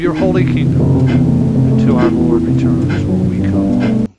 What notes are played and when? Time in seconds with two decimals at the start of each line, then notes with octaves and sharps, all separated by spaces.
0.04 D#3
0.19 E2
0.34 C3
0.50 E2
0.65 F#1
0.79 F#1
0.95 C3
1.10 E2
1.25 A3
1.41 A3
1.56 C3
1.71 A3
1.86 E2
2.02 E3
2.17 E2
2.32 E3
2.47 C3
2.63 E2
2.78 G1
2.92 G1
3.08 F#3
3.23 G1
3.38 G2
3.53 G2
3.69 B2
3.83 A3